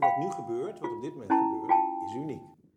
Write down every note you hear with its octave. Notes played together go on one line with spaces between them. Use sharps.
F5 G5 B5
F4
C#4 E4 A5 A#5
F4 G5 A5